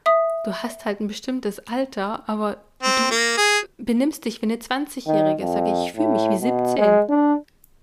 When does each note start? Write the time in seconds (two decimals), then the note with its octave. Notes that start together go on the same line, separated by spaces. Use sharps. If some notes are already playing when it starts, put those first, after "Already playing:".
0.06 E5 D#6
2.83 C4
3.11 A#3
3.37 G#4
5.07 D#3
5.40 F2
5.96 A2
6.41 B2
6.78 G#3
7.09 D4